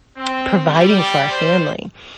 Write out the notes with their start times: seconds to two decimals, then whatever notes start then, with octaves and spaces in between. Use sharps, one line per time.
0.17 C4
0.66 G3
1.29 C5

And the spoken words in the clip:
providing for our family